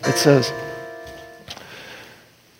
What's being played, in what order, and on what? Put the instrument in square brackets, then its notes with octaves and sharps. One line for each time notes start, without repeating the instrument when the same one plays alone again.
[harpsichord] E4 F4 A#4 C5 D5 E5